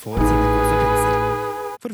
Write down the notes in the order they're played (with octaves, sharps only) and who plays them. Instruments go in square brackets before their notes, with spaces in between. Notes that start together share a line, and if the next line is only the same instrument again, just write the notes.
[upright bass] A1 D#4 [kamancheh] G#4 B4